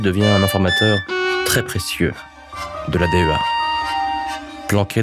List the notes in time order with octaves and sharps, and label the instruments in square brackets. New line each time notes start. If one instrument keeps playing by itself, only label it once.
[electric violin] D5
A6
F#4
[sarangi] A#5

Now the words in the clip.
devient un informateur très précieux de la DEA. Planqué